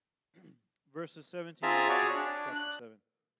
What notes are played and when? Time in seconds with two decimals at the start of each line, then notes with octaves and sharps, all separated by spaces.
1.63 C4 F4 G#4 E5 A5 A#5
1.89 F#4 G#4 C#5 D5
2.15 D4
2.55 F#6